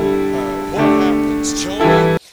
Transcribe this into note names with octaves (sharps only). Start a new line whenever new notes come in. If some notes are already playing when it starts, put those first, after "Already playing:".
Already playing: D3 G3 E4 A4
D3 A3 D4 G4
E3 G3 E4 A4